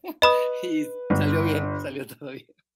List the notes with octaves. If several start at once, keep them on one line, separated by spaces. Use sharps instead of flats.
B4 D#5 B5 D#6
G1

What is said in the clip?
y salió bien, salió todo bien.